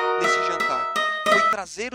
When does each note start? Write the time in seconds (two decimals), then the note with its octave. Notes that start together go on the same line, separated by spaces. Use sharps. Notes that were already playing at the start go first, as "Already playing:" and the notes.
Already playing: F#4 A#4 D#5
0.24 E5
0.60 E5
0.96 D#5
1.26 D#5
1.32 E5